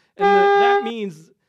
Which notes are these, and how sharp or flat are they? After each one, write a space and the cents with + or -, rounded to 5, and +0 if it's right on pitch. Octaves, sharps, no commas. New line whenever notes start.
G4 +40